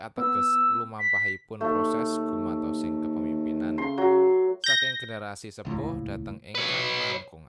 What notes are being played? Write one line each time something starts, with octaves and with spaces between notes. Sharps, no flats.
B3 E6
B6
D#2 A3
C#3 C6
F#3
G6 A#6
D#1 C#2 A2
B4 C#5